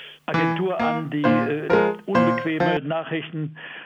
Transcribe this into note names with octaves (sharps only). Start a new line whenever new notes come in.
E3
A#3
A#2 C5
F3 G#3 A#4
A#2 C5
F3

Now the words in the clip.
Agentur an, die äh, unbequeme Nachrichten